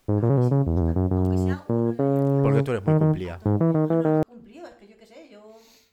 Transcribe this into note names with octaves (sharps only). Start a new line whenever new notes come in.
G#2
A#2
C#3
B2
C#3
E2
F#2
E2
F#2
F#2
A#2
C#3
D#3
D#3
G#2
E3
D#3
E3
D#3